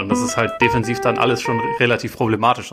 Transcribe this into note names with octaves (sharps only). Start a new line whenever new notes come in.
B3
E5
A#4
G4
A#4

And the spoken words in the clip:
Und das ist halt defensiv dann alles schon relativ problematisch.